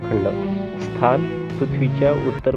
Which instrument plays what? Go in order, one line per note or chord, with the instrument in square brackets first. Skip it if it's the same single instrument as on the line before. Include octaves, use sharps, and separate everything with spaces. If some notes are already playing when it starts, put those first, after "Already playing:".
Already playing: [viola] F4
[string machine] G3
[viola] F#4
[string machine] E3
C#3
[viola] A#4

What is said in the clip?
खंड स्थान पृथ्वीच्या उत्तर